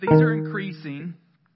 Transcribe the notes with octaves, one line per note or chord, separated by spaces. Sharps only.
D#3 A#4